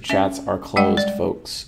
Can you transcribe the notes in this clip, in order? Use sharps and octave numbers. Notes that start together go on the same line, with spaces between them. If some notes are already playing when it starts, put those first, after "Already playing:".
C#4 E5
G3 G#3 F#5 G5
D5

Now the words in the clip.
chats are closed, folks.